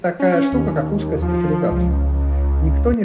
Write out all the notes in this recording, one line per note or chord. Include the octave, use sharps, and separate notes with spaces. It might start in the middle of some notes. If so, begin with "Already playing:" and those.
C#4
D#2
F3
C#2